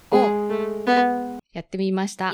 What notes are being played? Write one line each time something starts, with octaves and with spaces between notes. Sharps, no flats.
G#3 G#4
A3
B3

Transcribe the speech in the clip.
ーをやってみました。